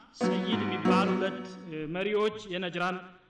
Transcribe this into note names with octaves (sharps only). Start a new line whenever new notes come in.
F#3 B3
G#2
F#3 B3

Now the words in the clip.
سيد مبال هلت مريوج ينجران